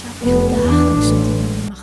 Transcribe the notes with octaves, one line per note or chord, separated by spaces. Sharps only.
F1 B3
E2 D4
A1